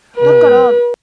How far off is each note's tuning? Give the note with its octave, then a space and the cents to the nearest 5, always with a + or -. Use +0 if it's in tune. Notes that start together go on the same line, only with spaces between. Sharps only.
B4 -40